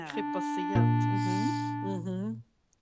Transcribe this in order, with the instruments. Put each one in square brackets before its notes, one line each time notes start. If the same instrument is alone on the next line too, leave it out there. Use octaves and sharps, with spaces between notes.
[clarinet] D4
[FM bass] A#2